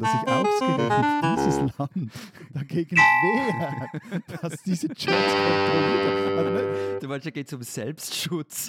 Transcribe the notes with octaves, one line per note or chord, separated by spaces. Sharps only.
A3
C4
G#4
C4
A#2
G#3
D4
E3
C#2
G#5 A5 C6 B6 D7 E7
G4 B4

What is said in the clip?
dass sich ausgerechnet dieses Land dagegen wehrt, dass diese Chats kontrolliert werden. Also, ne, du meinst, da geht es um Selbstschutz.